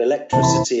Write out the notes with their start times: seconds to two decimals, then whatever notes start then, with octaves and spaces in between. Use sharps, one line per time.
0.33 C3 E3 A5
0.43 B5